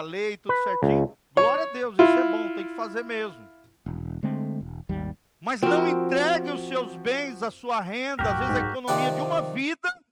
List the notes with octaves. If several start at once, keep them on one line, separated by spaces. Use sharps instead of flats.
B4
C#2
C#5
E4 F4
E1
D3 G#3 A3 C4
E1
G#1 D#2 G3
F3 C4 F#4 A#4 C5
B1 F#2 A2 F#4 G4 A#4 G5
G#2
C3 D#3 F3 G4 D5 F#5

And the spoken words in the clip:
lei, tudo certinho. Glória a Deus, isso é bom, tem que fazer mesmo. Mas não entregue os seus bens, a sua renda, às vezes a economia de uma vida,